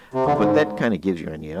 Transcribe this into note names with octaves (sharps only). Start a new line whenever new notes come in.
C3
D3
G#2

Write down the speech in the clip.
Um, but that kind of gives you an idea.